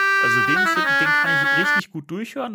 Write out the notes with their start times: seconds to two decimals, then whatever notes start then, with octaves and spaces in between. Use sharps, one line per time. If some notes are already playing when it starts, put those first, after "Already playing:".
Already playing: G4
0.46 G4
0.56 F#4
0.66 E4
0.76 D#4
0.85 C#4
1.05 D4
1.25 C#4
1.44 C#4
1.64 D4